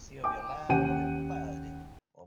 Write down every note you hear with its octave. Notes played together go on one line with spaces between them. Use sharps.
G5 D6
D#2 C#4 F#5 G5 D#7